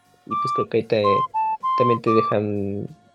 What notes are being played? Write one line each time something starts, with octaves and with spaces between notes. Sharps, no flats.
D6
C6
A5
C6
D6